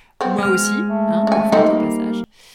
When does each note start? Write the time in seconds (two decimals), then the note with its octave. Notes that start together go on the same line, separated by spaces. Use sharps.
0.21 B3 C4
0.38 G#3 F6
0.87 A3
1.27 C#3 G#5
1.52 G3 A#3 C4 D#4 A4